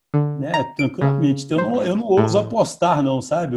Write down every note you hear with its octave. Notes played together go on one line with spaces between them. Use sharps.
D3
A#5
D7
C#3
C5
A2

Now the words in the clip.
né? Tranquilamente. Então, eu não, eu não ouso apostar, não, sabe?